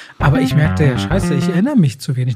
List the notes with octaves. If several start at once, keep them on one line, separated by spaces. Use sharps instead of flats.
F1
C4
C3
F#2
B2
G2
G#1
F3
F3